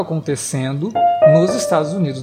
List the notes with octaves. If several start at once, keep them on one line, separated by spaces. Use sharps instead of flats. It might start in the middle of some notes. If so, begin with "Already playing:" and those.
F5
D#5
D5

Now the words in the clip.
acontecendo nos Estados Unidos